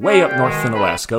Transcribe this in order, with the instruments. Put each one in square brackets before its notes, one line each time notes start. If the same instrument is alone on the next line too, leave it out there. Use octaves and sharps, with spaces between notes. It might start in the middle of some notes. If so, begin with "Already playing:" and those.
[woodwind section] C#4
F4 G4 A4 D5 F5 G5
B2 D#3 G#3
C4 A4 B4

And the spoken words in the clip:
way up north in Alaska,